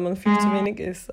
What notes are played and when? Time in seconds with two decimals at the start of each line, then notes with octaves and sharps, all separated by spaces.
0.25 G#3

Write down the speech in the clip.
man viel zu wenig isst.